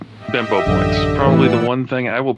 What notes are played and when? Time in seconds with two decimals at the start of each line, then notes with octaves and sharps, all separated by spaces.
0.17 G4 D#5 E5
0.67 A1 F#2 D3
1.26 A2 E3 D5 F#5 E6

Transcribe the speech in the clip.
Bimbo points. Probably the one thing I will.